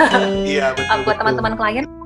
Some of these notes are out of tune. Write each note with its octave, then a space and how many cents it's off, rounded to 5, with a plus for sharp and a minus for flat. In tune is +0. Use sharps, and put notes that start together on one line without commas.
G3 -5 B5 +0
F5 +40 G#5 +0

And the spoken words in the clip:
Iya betul buat teman-teman klien